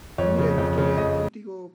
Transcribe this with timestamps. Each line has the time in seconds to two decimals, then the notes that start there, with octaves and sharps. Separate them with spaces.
0.18 F2 C#5
0.38 C#3
0.58 F2
0.78 C#3
0.98 F2 D#5